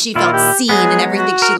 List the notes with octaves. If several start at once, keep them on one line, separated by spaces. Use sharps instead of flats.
A#2 D#3 E4 F4
G4
F#3 G#3 B3 G#4
F#4
A#4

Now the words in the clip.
she felt seen and everything she